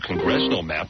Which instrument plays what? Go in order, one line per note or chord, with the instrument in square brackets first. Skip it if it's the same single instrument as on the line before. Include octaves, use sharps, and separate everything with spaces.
[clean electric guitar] G4
G#4
A#4
C4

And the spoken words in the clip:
congressional map,